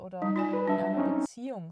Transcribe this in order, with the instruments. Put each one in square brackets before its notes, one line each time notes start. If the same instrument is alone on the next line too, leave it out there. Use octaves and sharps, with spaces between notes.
[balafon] G3 [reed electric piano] D#4
[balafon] F4 D5 G#5
[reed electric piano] B4
[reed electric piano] F#3 E5 [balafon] D4
[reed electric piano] C4 C#4 D#4